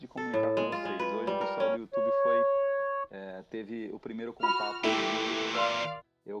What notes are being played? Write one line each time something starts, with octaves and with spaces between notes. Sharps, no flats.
A4
A2
G#3
F4
G#3
B4
G3
A#4
C#4
C#5
F4 F#4 B5 F6
A#2 E3 A3 E4 G4
A#4 D5 F5 C6